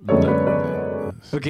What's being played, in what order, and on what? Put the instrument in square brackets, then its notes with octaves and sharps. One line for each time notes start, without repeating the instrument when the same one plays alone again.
[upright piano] F#2 D3 G#3 B3 A4 C#5
B4 D5
B4 D5